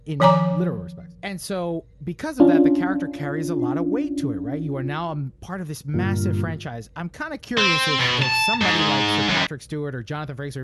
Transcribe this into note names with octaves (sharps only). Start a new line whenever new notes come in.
D#3 F3 C#5 G#5 A#5 D6
C#4 D4 F4
G2 A#2 D3 G3 A#3 F4
C4
B2
A5
G#2
F#2